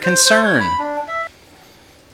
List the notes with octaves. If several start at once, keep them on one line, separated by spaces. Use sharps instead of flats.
C5
C5
C#5
B5
D4
E5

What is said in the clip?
concern.